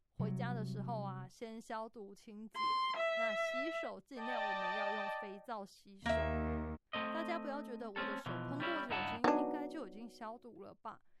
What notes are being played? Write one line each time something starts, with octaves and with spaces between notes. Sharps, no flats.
C3 F#3 G3
C6
E5
D5 D#5 G5 A5
D#2 A#3 E5
A3 C4 D#5
A3 C4 C#4 A4
B2 E3 F3
G3 C#4 E4
C#2 G2 D#4 E4 F#5 A5
F#3 B3 D4 D#4 G#5